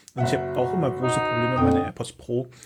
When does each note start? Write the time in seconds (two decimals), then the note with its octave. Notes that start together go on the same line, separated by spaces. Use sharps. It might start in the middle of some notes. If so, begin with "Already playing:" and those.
0.18 F#1 F#4 E5 F#5
1.03 D#4
1.56 F2 D3 G5 D#6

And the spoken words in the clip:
Und ich habe auch immer große Probleme, meine AirPods Pro